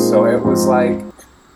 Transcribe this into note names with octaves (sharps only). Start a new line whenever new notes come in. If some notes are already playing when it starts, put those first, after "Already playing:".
Already playing: A#2 G#3 C4 D#4 C6
G#2 F3 C4 D#4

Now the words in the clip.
So it was like,